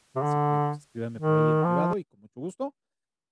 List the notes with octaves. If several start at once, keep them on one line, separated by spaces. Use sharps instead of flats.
C3
D3
D#3
F3